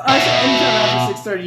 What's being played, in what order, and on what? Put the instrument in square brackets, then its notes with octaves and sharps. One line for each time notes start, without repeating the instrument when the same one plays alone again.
[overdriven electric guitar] B2 [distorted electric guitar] E3 C4 [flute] E5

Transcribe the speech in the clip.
I said anytime after six thirty.